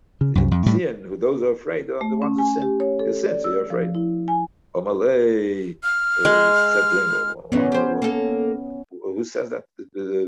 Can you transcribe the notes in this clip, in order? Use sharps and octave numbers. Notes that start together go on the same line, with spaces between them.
C#3
C2 F#2
F2
A2 G3
A3
C#4
G#5
G4
C#5
A4
D5
E6
F3
E4
G#5
F6
G#3
A2 D3 E3 B3 C#4
G4 C5
A#3 A4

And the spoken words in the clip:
in Tzion, who those are afraid are the ones who sin. You sin, so you're afraid. Omalei uh, said to him, who says that?